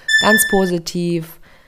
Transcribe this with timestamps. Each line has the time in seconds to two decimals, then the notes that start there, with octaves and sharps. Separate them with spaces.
0.08 A6